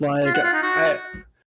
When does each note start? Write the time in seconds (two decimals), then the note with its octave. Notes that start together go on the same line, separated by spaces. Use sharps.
0.25 F4
0.34 F#5
0.44 F4
0.53 D#4
0.62 F#4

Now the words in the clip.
Like, I,